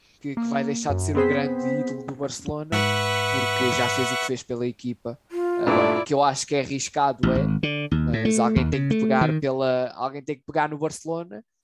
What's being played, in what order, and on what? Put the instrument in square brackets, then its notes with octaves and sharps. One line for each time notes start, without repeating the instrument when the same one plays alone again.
[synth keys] A#3
F#2
B3 C4 G#4 C5 B6
[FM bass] G#2 [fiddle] B4 [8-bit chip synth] E5 F#5 C#6
[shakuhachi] F4
[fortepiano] G2 A#2 [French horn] A3 [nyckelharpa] E4 D5
[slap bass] A1
G#1
D3
D#2
A2
A3
D#2
C#3
A3
D#3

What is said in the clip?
que, que vai deixar de ser o grande ídolo do Barcelona, porque já fez o que fez pela equipa. Agora, que eu acho que é arriscado é, mas alguém tem que pegar pela alguém tem que pegar no Barcelona